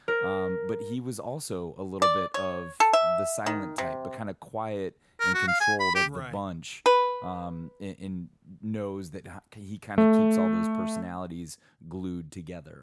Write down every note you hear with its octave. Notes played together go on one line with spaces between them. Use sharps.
A#4
D5
C#5
A4
E5
D#3
C3
A#4
F#4
F5
G#5
B5
G4
B4
A3